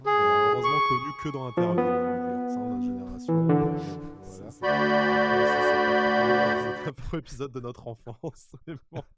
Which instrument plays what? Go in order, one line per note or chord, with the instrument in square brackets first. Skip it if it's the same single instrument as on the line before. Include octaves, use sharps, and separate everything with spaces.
[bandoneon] G#4
C#6
[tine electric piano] F3
B3
E3
D3
[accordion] D2 F#4 D5 B5 G6